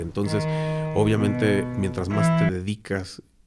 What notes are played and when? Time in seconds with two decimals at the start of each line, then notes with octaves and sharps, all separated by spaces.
0.24 D#3
1.14 B2
2.10 E3 E4